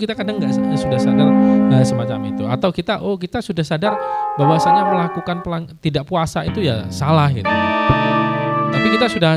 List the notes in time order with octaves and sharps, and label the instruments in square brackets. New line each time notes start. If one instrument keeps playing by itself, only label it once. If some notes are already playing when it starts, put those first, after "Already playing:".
[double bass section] G#3 C4
[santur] G#4 A4 C5 G5
G#3 C4 D4 D5
C#4 F4
F#4 G4 D5
[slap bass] F#2 C3 D#3
[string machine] A3 E4 [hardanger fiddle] D#4 A5 [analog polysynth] D5
[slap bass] B2 D3 D4
[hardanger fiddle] E5